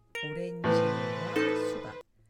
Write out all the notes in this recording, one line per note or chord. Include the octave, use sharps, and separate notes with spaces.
A#4
A2 E3 B4 C5
D#4 A4